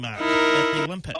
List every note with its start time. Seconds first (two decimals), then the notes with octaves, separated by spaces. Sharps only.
0.18 D#4 E4 A#4